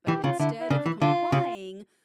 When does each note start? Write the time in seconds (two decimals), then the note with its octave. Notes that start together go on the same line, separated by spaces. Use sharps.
0.08 E3 G4
0.24 C#3 F4
0.40 D3 E4
0.60 E4
0.70 C#3 D4
0.86 E3
1.01 D3 F4
1.32 C#3 F4